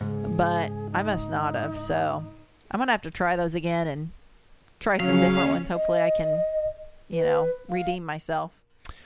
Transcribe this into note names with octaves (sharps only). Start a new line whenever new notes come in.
G#2 C#3 G#4
D#4
C#3 F#3 C#4 F5
D#5
B4
F5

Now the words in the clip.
but I must not have. So I'm gonna have to try those again and try some different ones. Hopefully, I can, you know, redeem myself.